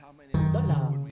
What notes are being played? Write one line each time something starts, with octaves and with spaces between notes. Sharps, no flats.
F#2 D#3
C#3